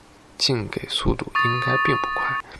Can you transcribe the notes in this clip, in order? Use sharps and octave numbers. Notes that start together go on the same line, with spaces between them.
C#6 D#6 A6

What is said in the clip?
进给速度应该并不快，